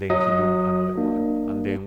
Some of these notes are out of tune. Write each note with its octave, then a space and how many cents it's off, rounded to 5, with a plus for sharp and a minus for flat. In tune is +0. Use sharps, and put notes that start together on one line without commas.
F#3 -10 D#5 +25 D#6 +0
A#3 +0 D4 +35